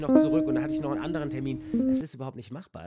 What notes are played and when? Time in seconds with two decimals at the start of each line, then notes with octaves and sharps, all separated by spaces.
0.09 C4
0.15 D#4
1.74 A#3
1.80 C4